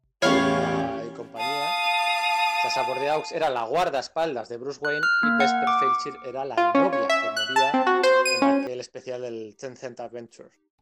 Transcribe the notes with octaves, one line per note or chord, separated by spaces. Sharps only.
A1 E2 C#4 E4 G4 C#5 F5
F5 A5 D#6
F#6
F6
A#3
F#5
D6
F4
C#4
C#5
E5
F#6
A5
C4
F#4
C5
D#7
C#4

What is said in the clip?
Ruka y compañía, Sasha Bordeaux era la guardaespaldas de Bruce Wayne y Vesper Fairchild era la novia que moría en aquel especial del Ten Cent Adventure.